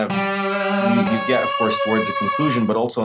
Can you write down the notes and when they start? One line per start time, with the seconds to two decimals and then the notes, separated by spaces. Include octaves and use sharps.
0.10 G3
1.07 C#5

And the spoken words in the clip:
of you you get, of course, towards a conclusion, but also